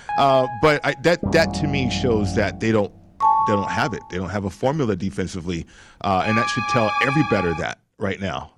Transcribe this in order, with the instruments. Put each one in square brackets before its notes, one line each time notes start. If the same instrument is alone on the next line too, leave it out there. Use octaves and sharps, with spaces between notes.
[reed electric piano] G#5
[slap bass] A1 F#2 G3
[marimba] G#5 A5 C#6
[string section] G#5 D6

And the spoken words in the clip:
uh, but I, that that to me shows that they don't they don't have it. They don't have a formula defensively, uh, and that should tell every bettor that right now.